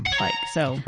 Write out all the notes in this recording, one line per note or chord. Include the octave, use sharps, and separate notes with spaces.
F#5
C#5
A#5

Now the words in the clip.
Mhm. Like so.